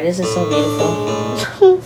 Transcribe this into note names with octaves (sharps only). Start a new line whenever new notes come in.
A2
D4
G#3
A2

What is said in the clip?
This is so beautiful.